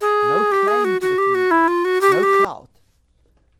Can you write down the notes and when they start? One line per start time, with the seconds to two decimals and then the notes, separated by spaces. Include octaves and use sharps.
0.01 G#4
0.52 G4
0.68 G#4
0.85 F#4
1.01 F#4
1.18 G4
1.35 F#4
1.51 E4
1.68 F4
1.85 F#4
2.01 G4
2.12 F#4
2.23 G4